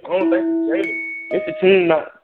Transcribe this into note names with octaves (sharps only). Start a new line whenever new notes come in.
E4
C#7
D#5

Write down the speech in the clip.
I don't think it's James. It's the team not.